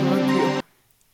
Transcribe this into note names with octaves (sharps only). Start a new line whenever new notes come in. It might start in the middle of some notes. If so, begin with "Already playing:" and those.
Already playing: D3 G3 C4
A#5 C6